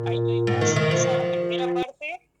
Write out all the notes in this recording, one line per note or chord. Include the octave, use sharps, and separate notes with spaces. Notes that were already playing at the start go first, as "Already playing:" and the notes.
Already playing: A#2
G#2
D#3
D#3
F3